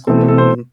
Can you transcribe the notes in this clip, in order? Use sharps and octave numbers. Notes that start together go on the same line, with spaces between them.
E3 A3 C4 A4
A4
A4
C5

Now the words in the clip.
con un